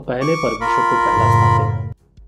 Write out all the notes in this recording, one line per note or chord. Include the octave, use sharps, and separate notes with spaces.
C#6 D6
F4 A#4 B5
F#1 F#2 A2